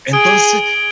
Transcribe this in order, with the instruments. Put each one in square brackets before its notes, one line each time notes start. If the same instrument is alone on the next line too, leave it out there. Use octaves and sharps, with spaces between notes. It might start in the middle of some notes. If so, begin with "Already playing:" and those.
[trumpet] G#4 [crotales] D#6 G#6 D7 G7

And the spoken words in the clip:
Entonces